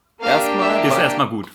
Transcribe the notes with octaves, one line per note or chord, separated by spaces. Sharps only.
A#3 D4 G4 F5
E5